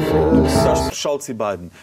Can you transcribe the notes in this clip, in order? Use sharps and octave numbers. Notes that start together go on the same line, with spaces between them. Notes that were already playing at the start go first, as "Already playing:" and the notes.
Already playing: D#3
D#2
C3
C2